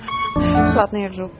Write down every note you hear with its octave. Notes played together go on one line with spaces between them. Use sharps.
C#6
A1 F2 D4
A3 F#5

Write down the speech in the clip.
Slaat nergens op.